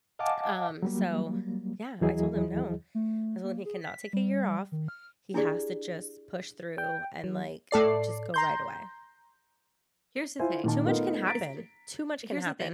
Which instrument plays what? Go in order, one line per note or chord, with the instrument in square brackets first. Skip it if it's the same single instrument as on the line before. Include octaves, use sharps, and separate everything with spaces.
[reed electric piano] D#5 F5 F#5 G#5 A5 D6
F#3 G3 A#3
D#2 E3 F#3 E4 G#4 D#5
[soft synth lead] A3
A#3
G#4
B6
G3
D#3
F6
[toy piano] D4 E4 G4 G#4 D5
[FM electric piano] G5
F#3
[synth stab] A2 A4 D5 C7
A#5 C6 G6
[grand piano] E4 F4 C5 E5 G#5
A#2 D#3 A5
A3 B3 D#4 F4 A#4
A#5 A6 B6 D7